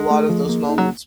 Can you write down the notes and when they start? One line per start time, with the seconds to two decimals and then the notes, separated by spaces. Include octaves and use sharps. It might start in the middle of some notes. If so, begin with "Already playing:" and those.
Already playing: G#3
0.11 A3
0.29 F3
0.49 A#3
0.69 D#4
0.78 F#3